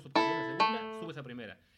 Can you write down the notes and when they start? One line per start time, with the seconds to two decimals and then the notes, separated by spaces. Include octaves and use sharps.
0.15 E4 A4
0.60 A3